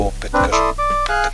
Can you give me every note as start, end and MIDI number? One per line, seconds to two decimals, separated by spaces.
0.34 0.45 60
0.34 0.45 62
0.34 0.45 71
0.52 0.70 64
0.52 0.70 69
0.52 0.70 74
0.52 0.70 76
0.52 0.70 84
0.52 0.70 87
0.78 1.05 74
0.78 1.05 86
1.09 1.27 68
1.09 1.27 77
1.09 1.27 80
1.09 1.27 90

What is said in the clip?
opet, kažem, putem